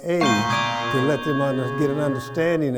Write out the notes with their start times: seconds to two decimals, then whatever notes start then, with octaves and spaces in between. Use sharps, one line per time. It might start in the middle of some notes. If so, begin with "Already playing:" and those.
0.21 D2 A#2 G#3 F5 C#6 G6 G7
0.50 B2 D5 D#6 G#6 G7
1.38 C#3